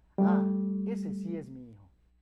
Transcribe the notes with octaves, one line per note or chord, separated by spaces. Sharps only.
G3 A3